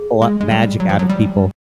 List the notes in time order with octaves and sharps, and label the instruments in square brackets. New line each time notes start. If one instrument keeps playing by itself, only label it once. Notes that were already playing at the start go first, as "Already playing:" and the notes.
Already playing: [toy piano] G#4
[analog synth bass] G#3
G#3
G3
F#3
F3
F#3
G3